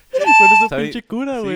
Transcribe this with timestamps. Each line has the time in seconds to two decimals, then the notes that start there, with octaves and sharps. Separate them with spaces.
0.14 C5
0.20 D5
0.26 A5